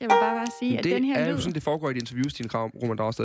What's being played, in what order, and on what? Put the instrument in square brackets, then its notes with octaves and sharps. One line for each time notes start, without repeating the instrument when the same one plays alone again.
[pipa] G4 A#4